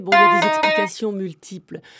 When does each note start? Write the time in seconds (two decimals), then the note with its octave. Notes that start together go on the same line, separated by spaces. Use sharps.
0.12 F4
0.42 D#4
0.63 D#4